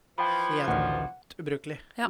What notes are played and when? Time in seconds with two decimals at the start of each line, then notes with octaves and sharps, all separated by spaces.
0.18 E3 F3 G5 B5
0.68 A1 D2 D#3 F#5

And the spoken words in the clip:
helt ubrukelig Ja.